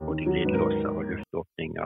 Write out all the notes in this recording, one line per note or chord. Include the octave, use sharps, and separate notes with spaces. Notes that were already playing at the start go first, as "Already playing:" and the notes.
Already playing: D#2
D#3
F#3
G#2 B4
A#4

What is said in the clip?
både glidelåser og luftåpninger